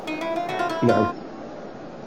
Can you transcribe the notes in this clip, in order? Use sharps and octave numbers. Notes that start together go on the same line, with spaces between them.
D#4
E4
F4
B2 F#3 A3 F#4
F4
E4
F4